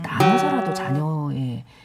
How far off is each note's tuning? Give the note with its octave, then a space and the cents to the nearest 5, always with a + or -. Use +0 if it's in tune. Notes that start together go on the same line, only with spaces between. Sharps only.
F#3 +25 G4 -25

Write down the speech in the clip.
음. 나눠서라도 자녀의